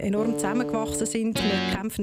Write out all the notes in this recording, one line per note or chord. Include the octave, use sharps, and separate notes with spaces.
D3
A#2 F#3 C#4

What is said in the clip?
enorm zusammengewachsen sind. Wir kämpfen